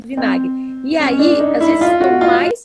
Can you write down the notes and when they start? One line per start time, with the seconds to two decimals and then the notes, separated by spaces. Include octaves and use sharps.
0.17 C4
1.00 C#4
1.19 D4
1.39 D#4
1.60 E4
1.81 F4
2.01 F#4
2.21 F4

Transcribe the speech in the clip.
do vinagre. E aí, às vezes que eu mais